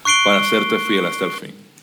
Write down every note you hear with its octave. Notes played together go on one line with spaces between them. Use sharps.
C#6 F#6 C7 D7 G7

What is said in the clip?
para hacerte fiel hasta el fin.